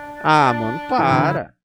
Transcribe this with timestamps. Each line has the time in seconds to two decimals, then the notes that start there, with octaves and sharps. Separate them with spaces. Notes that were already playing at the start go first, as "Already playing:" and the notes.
Already playing: D4
0.42 D4
0.98 E3 E4
1.11 D3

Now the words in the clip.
Ah, mano, para.